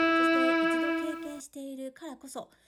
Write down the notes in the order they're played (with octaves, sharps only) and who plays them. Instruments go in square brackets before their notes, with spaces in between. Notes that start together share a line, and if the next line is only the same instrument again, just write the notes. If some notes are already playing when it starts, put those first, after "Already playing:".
Already playing: [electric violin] E4